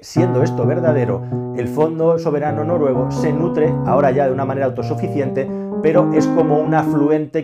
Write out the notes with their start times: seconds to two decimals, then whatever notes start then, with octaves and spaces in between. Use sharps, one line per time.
0.17 B2
0.40 B2
0.63 B2
0.87 B2
1.08 B2
1.32 B2
1.55 B3
1.79 E3
2.01 E3
2.25 E3
2.48 A2
2.71 B3
2.94 C#2
3.17 B3
3.41 B3
3.64 C#2
3.87 F#3
4.10 F#3
4.33 A#2
4.56 A#2
4.79 A#2
5.02 G3
5.25 G3
5.48 G3
5.72 G#3
5.95 D#3
6.17 C4
6.40 D#3
6.64 D#3
6.87 D#4